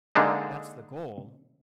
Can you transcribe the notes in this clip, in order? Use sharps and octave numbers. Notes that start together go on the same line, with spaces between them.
D3 G#3 A#3 D4 D#4